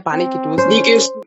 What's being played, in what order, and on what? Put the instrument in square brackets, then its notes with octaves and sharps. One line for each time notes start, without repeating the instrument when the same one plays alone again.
[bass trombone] C4
[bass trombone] C#4 [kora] C5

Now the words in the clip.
Panik, du Wie gehst denn